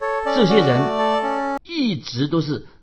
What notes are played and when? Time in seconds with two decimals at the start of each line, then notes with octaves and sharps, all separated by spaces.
0.01 A4 C#5
0.26 C#4 D5
0.49 F#4 D5
0.75 A3
0.98 A4
1.23 C#4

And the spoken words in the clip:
这些人一直都是